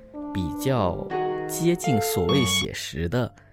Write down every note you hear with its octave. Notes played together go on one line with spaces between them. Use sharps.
D4
G3
D#3 F#3 F#4 G#4
A4 F5
F#2 C#6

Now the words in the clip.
比较接近所谓写实的